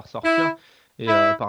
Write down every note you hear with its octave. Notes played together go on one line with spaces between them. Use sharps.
E4
E4